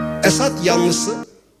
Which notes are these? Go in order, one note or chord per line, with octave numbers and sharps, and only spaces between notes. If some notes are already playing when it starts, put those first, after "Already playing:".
Already playing: D#2 D#5
D#3
A#3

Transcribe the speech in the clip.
Esat yanlısı